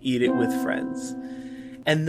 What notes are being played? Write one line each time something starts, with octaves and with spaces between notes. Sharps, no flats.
B3 C4 E4 C5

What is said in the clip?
eat it with friends. And